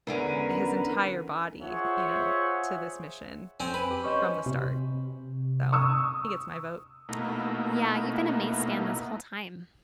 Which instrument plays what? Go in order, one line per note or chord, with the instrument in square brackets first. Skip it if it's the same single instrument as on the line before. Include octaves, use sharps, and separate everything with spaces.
[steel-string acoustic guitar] E2 D3 C#4 [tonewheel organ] A#4 B4
[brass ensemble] F4 G#4 C5 C#5 E5 F#5
[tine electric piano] F2 [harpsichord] C4 C#4 [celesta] G#5
[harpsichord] B4 [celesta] B5
[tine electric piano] G4
[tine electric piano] C#4 C5 [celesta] D#5 C#6
[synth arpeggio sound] C3
[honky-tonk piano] C#6 D#6 E6
[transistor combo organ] B2 A3 A#3 D#4 E4